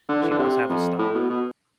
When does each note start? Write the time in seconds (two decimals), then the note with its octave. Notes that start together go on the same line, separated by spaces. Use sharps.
0.09 D3
0.23 E3
0.31 D3
0.39 C3
0.69 F2
0.99 A2
1.14 B2
1.30 B2